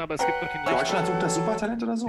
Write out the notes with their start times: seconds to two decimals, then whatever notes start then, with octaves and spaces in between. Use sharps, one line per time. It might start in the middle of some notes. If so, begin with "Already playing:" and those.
0.19 F#3 B4 F#5 G5 A#5
0.66 C#5 E5 G#5
0.89 F#3 G3 A4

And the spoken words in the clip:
aber es gibt noch den richtigen. Deutschland sucht das Supertalent oder so?